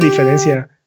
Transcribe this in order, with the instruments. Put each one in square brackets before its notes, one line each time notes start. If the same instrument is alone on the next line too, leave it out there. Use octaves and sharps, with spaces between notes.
[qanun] G4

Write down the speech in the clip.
diferencia.